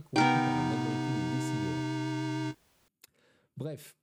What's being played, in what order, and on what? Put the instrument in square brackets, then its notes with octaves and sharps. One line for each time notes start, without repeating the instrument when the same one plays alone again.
[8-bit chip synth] C3 D#4 [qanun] B3 A#4 G5